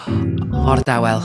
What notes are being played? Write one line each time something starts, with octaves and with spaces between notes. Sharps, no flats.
F#2 A2 C3 E3 F#3
G2
D2 G2 B3 F#4
G3